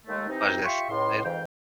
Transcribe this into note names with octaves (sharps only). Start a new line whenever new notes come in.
D#2 G#3 A3
C3 E3 C4 D#4
F4 G4 E5 C6 C#6
C#2 A2 C6
F2 G#2 E3 F5 G5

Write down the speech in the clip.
faz dessa maneira.